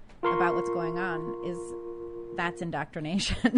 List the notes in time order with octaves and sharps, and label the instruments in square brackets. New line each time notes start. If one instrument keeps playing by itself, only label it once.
[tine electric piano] F4 A#4 C6 C#6